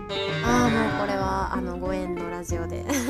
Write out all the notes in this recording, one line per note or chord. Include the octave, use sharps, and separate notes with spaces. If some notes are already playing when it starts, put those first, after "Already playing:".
G3
D#3
D3
C#3
B2